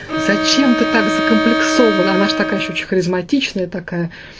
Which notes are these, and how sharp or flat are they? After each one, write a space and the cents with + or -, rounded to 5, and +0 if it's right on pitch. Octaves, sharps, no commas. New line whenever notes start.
D#4 +15 C#5 +30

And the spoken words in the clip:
зачем ты так закомплексована? Она же такая еще очень харизматичная, такая